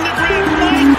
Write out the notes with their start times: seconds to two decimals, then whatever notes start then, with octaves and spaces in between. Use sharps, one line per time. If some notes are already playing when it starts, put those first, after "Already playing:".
0.18 G6
0.30 G4
0.46 D#4
0.71 C#4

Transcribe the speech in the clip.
the grab. Mike